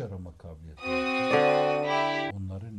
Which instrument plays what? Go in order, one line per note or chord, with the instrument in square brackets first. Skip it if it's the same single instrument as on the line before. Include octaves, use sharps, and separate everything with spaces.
[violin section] C4 F#4 D#6
[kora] D3 D5
[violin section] E4 G4